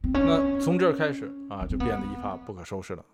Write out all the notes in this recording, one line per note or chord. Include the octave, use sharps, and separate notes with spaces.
C4
C#4
C#4
C4
B3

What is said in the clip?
那从这儿开始啊，就变得一发不可收拾了。